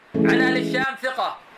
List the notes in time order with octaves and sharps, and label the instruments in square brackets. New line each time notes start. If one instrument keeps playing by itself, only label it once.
[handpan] E3 G#3 A3 C#4